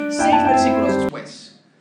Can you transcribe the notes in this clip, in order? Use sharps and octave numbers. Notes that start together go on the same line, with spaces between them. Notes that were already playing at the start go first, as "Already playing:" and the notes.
Already playing: D4
E4 G5
A5
G5
C4
G3